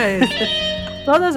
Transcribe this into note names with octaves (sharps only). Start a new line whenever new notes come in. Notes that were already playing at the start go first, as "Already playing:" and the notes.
A#5
D5
E5
D#5